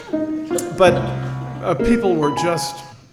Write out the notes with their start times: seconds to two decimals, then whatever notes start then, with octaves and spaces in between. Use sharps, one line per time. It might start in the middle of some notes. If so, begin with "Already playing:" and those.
0.13 D#4
0.51 F4
0.87 C2
1.79 A#3
2.23 B5
2.37 G#5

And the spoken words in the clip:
But uh, people were just